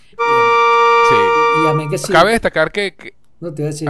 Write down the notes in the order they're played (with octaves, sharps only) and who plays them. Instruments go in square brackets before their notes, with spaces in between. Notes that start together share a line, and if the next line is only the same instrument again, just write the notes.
[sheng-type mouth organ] A#4 D6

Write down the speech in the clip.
y demás. Sí. Y, y a mí que sí. Cabe destacar que, que no te voy a decir.